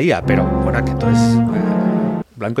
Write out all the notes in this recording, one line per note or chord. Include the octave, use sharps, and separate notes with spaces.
C#2 F#3 C4
A#2 A#3
D#3 F3 F#3 G#3 A3